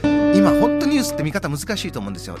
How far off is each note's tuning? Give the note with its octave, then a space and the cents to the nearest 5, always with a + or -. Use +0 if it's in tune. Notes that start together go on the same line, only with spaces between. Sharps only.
D4 +0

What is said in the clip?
い、今本当ニュースって見方難しいと思うんですよ。